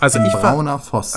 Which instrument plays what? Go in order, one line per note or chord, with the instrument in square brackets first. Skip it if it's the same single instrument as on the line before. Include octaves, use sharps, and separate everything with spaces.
[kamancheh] E5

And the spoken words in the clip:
Also ein brauner Pfosten.